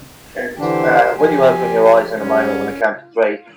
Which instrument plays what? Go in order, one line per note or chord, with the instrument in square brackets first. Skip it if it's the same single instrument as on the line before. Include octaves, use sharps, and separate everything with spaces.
[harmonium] D3 E3 D4 [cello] G4 C5
[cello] F3 G4 [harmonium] G#5
[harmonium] G#2 G3 [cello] C#4